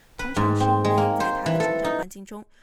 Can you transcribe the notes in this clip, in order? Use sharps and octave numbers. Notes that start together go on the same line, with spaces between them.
B4
G#2
C4
G#3
A#3
C5
E3
A4
D#4